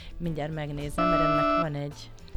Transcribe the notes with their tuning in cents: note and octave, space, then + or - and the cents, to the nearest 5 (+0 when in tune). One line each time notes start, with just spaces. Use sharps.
D4 +0 E5 -5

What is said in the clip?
Mindjárt megnézem, mert ennek van egy